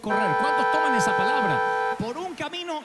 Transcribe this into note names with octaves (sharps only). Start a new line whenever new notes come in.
A4 B4 G5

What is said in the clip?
correr. ¿Cuántos toman esa palabra? Por un camino